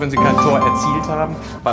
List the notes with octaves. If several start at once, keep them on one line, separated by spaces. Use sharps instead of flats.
A2 G3 C4 C6
D6
C6
C6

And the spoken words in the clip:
wenn sie kein Tor erzielt haben. Bei